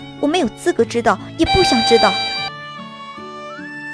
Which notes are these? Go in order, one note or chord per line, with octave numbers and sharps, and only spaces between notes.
G5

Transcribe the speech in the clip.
我没有资格知道，也不想知道。”